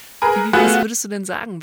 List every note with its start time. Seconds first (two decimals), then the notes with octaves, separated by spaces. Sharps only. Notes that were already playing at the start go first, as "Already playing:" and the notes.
0.22 G#4 A#4 B4
0.53 A3 B3 F4 F#4 G#4 F#5